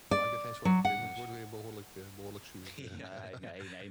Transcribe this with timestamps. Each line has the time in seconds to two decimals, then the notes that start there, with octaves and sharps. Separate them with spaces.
0.11 D5
0.65 F#3
0.85 F#5